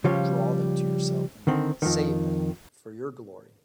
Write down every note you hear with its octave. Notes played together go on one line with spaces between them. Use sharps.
C#3 F3 G3 C#5 F5
D3 D#3 C4
F2 D#3